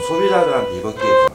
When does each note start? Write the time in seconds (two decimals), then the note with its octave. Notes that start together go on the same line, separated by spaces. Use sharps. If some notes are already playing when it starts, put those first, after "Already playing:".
Already playing: B4
0.96 C5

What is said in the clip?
소비자들한테 이번 기회에 좀